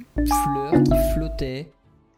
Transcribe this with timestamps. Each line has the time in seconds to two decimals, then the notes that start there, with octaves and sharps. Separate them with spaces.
0.16 A1 D4
0.31 G#5 D6
0.72 C#3 B3 D4 D#4 F4
0.89 G#1 E5